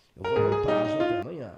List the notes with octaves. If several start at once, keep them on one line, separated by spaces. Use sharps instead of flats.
A#4
G#2 G#4
G#4
G3 D#4
D#4
F4